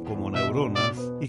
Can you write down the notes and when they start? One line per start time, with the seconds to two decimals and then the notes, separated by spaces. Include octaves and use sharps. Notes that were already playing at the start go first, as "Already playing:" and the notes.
Already playing: E2
0.14 E2
0.34 B2 E5
0.55 D4
0.76 B2 D5
0.97 B3